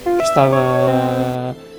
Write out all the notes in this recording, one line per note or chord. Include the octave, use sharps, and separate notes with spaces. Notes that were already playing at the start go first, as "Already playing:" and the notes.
F4
E5
C#5
C4